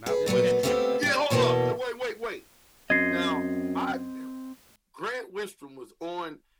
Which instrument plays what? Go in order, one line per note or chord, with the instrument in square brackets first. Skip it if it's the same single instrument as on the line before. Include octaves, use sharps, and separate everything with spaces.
[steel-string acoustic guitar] G#4 B4
A#2 F#3 A3 B3
A3 B3 C4 G4 A4 F5
G4 D5
E2 B2 E3 A#3 D#5 A5
[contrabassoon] F#2 [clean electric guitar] C4 D#5 [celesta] G#6 A#6 C7